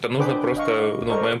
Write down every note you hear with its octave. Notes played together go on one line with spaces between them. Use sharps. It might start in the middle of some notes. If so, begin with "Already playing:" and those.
D4 G#4 B4 C5 G5 D6
D#5 F5 C#6
A4 A#4 C5 D5 D#5 C#6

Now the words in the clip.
то нужно просто, ну, в моем